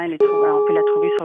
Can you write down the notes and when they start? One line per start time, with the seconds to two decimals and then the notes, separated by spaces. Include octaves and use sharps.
0.20 G#4